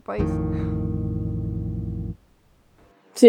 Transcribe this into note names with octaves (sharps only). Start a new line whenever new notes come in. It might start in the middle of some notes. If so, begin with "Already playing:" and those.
A1 F2 A2 D#3